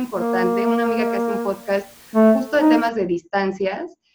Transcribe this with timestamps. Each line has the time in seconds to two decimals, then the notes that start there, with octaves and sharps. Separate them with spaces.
0.15 A#3
2.15 A3
2.60 D#4